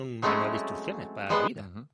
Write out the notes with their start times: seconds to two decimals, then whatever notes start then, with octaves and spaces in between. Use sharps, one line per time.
0.22 F#3 G#3 A3 C4 C#4 E4
1.29 G3 G#3 B3 B4 C5